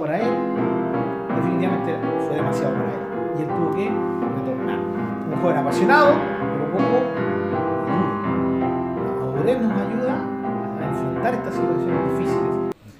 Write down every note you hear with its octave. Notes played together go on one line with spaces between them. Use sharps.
E3 G#3 C4 F4 G#4
C#2 C3 F3 A#3 E4
C#3 G3 A#3 C#4
C2 A#2 G3 C4 E4
A#2 G3 C#4 G4
E3 A#3 C#4 E4 G4
C#2 C3 E3 G#3 E4
C#2 C#3 G3 A#3
E3 A#3 F4 G#4
G#2 G3 C4 G4
G#2 F3 C4 G4
A#2 G3 C4
G2 F3 G#3
C2 A#2 G#3
C3 F3 C4 F4
C#2 C#3 F3 A#3 F4
C#2 C#3 G3 C#4
C#2 C#3 E3 G#3
C#3 E3 A#3 C#4 E4
G2 F3 G#3
G#2 E3 A#3 E4 G4
G#2 G3 C#4 G4
F2 C3 E3 G3
C3 F3 C4 E4 G4
C3 G3 A#3
C#2 C#3 E3
C#2 C3 E3 G3
G#2 G3 C4 G4
A#2 G#3 E4 G4
E2 C3 F3 C4
C#2 C3 G3
C3 F3 A#3 F4
E2 C3 E3 G3 C#4
C3 F3 G#3 C#4 G4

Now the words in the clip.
para él, definitivamente fue demasiado para él. Y él tuvo que retornar. Un joven apasionado, pero poco maduro. La madurez nos ayuda a, enfrentar estas situaciones difíciles.